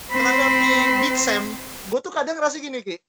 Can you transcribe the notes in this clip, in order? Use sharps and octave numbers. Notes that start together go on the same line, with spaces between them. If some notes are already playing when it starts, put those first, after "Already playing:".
C4 C5 B5